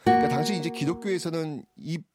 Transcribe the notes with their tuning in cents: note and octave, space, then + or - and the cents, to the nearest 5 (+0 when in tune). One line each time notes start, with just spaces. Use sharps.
A#3 +0 F#4 +0